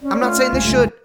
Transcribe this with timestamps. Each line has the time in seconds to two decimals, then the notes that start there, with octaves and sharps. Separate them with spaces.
0.02 C#4 D5
0.20 A3 F4
0.53 C#2 G2 G#5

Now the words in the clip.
I'm not saying they should.